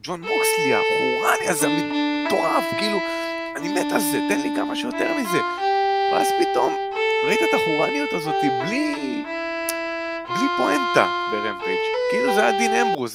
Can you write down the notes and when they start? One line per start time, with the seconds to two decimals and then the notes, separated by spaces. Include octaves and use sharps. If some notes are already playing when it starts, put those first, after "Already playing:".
0.24 A4
1.59 D4
1.92 D4
2.25 E4
3.59 D4
4.92 E4
5.26 F4
5.60 G4
6.93 A4
8.26 G4
8.60 E4
8.93 D4
9.26 E4
10.27 F4
11.61 A4
11.93 B4
12.27 G4